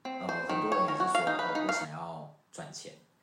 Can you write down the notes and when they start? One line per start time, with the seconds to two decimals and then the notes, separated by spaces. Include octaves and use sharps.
0.05 C4
0.29 C5
0.49 D#3
0.72 C#5
0.88 A#4
1.00 F#4
1.15 F5
1.27 D#4
1.39 B4
1.55 D#4
1.69 F5